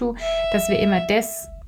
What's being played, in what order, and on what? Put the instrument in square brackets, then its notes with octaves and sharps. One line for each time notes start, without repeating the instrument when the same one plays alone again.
[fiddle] E5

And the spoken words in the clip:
du, dass wir immer das